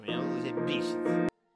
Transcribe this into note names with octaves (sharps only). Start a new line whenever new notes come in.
F3 A#3 D#4
F3 A#3 D#4
F3 A#3 D#4